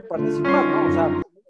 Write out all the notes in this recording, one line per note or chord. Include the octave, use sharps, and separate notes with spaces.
D3 A3 F4
D3 G3 C#4 D#4 A#4 C6
F#2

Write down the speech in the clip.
participar, ¿no? O sea,